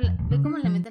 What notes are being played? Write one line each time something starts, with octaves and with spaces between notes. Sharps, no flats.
F2
D1
C#3
D4
F3